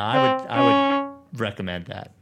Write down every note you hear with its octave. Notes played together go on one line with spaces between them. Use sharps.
C4
C#4